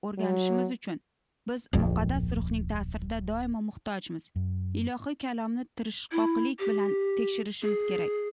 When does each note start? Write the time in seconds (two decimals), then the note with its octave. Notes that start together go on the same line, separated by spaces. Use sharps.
0.18 F#3
1.73 D1 A#1 F2
4.36 F#2
6.12 E4
6.59 G4
7.62 G#4